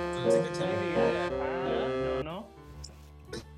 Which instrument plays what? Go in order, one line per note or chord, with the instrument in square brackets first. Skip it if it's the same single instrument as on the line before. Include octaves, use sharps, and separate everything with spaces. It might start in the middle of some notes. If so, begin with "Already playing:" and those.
Already playing: [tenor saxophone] F3
[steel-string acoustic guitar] C#3 F#3 A#3 F4
F#2
C#3 F#3 A#3 F4
[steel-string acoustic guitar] F#2 [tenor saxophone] C3
[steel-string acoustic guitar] C#3 F#3 A#3 F4
F3